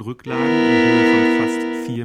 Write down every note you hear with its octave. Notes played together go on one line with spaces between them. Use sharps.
B3 E4 A#4